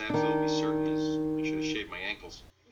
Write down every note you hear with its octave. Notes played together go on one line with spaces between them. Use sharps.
D#3 D4